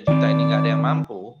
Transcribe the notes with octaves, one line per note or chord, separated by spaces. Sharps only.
D#3 C4 D5